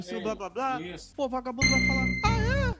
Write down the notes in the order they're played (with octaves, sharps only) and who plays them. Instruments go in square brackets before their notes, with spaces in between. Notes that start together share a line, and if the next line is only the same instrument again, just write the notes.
[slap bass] B1 A#2 [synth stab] C7
[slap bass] B1 G2 G3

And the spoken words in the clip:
o seu É, blá blá blá. Isso. Pô, vagabundo vai falar: Ah, é?